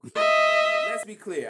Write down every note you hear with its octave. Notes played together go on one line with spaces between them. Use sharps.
D#5 E5